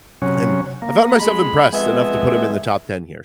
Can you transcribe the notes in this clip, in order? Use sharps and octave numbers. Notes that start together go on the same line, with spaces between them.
C3 F#3 C#4
A#3
F2 G#3 B5
F2 G#3 B3 E5